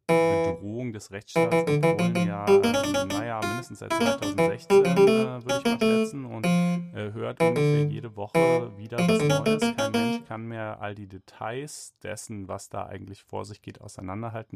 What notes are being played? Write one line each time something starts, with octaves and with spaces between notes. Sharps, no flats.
E3
E3
E3
D3
E3
F3
F3
G3
A#3
C#4
D4
C#4
D4
F4
E4
A#3
C#4
D4
E3
G3
F3
G3
A3
C#4
A#3
A3
F3
E3
D3
E3
F3
A3
D3
C#4
A3
A#3
C#4
A#3